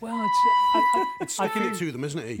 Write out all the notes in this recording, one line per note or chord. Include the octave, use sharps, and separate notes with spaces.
B5
A4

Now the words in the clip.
well, it's I, I, It's I sticking feel- it to them, isn't it?